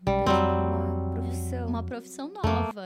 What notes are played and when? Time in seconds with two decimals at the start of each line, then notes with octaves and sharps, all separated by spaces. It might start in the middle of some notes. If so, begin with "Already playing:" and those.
0.07 B1 G3 G#3 C#4
0.26 F2 F#3 G3 C4
2.44 F2 F3 F#3 A3 A#3